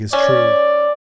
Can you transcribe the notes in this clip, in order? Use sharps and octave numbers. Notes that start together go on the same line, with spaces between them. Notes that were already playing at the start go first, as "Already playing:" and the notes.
C#4 D5